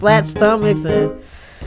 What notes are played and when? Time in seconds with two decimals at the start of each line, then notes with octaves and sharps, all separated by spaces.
0.08 D#3
0.36 G#3 C4
0.62 D#3
0.89 G#3 C4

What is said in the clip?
flat stomachs and